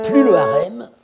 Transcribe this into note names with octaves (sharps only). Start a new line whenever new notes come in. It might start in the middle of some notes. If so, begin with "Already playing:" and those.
Already playing: A3
C#5